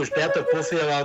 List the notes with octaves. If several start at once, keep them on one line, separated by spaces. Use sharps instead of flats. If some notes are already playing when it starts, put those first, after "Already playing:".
C#5
C#5
B4